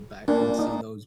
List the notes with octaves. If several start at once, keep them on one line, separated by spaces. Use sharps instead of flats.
A#2 D4
D#4